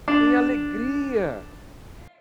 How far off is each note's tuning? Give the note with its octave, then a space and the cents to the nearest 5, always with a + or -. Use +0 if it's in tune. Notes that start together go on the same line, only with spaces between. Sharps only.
D4 -5